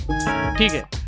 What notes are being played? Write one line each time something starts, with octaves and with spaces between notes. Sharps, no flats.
D#3 G#5
A3 C#4 A#4
D#5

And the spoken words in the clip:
ठीक है?